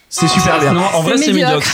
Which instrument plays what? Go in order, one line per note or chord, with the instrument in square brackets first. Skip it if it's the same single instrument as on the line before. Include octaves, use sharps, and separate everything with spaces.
[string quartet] F#4 [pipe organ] C6 D#6